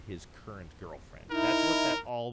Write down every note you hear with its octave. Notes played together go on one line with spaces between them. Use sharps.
D#4 E4 A#4